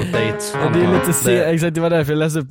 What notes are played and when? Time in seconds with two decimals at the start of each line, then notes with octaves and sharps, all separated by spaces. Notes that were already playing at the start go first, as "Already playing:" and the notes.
0.13 G#3
0.33 G#3
0.54 C#3
0.73 G#3
0.81 B3
0.94 C#3 C4